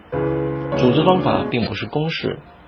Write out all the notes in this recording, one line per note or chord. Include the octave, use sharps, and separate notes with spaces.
C#2 C#3 E3 B4
B4
D2 C#3 E3 B3 C#5
F#4
D4
C#4
D4
C#4
B2 G#3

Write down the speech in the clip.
组织方法并不是公式，